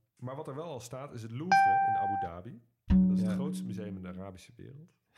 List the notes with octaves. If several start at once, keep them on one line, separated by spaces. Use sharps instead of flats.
G5
F#3 D4